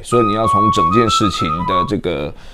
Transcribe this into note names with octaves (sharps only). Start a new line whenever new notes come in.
D#6
C#6
C#6
D#6
E6
D#6
D#6
E6
D#6
B5
C#6